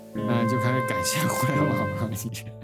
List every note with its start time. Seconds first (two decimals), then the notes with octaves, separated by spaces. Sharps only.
0.15 A2 C#3 G#3 C5
1.55 G2 D3 G3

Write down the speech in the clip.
嗯，就开始感谢互联网了。你这，